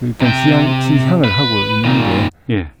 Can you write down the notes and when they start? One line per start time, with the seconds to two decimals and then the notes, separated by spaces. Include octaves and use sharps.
0.21 C3 G5
1.25 B4
1.85 A#2 D#3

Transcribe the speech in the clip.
일단 지향 지향을 하고 있는데 예.